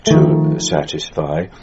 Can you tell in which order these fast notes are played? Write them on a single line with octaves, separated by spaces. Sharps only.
A3 D#3 F3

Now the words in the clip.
to satisfy